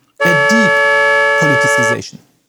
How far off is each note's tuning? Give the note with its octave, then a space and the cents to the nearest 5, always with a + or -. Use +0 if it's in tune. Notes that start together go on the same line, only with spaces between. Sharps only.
A4 +0 C#5 +45